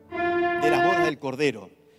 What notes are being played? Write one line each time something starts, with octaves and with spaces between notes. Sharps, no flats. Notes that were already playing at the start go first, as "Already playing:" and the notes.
F4
F4